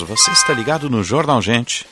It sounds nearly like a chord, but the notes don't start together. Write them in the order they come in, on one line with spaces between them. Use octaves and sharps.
C6 D#6 G5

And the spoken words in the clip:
Você está ligado no Jornal Gente.